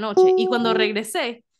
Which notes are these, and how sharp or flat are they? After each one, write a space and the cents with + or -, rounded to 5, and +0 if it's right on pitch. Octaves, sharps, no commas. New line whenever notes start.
F#4 +10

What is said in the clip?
noche y cuando regresé,